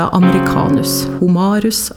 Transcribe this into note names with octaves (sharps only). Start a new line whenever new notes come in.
C#3 F#3 C4